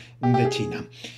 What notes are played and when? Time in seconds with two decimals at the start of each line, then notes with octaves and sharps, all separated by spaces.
0.23 G4
0.34 G4
0.45 G#4